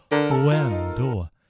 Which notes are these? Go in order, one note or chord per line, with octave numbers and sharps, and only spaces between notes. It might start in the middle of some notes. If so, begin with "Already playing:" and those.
D3 A#4
A4
F4
D#4